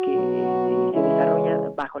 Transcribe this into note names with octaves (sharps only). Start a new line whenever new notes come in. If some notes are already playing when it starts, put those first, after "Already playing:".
Already playing: F#4
B2 F#3 B3
C#3 E3 G#3 C#4 E4